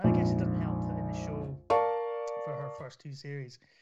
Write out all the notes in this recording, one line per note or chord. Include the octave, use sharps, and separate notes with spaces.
A#1 F2 G#2
A#4 D5 F5 A5 C#6